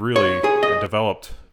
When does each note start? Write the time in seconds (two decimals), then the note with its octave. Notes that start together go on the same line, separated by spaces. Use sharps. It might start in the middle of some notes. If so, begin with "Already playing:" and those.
0.16 C#5
0.44 G#4
0.63 D#5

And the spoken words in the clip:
really developed